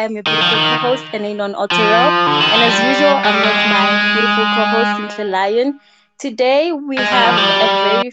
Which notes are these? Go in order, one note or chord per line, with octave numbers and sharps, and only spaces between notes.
D#3
F3
D#3
F3
D3
D#3
F3
G3
G#3
G3
G#3
G#3
G3
F3
G3